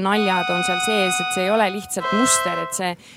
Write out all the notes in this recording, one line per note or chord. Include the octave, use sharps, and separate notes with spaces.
F#5 D#6
C5 E5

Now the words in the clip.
naljad on seal sees, et see ei ole lihtsalt muster, et see,